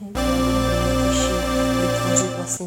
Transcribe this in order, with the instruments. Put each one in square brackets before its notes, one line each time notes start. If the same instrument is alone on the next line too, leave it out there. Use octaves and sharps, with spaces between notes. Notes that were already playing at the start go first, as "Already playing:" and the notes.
[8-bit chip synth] A#1 C4 D5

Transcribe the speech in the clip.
Mm-hmm. Jo, bylo mm-hmm. pro mě těžší vytvořit vlastně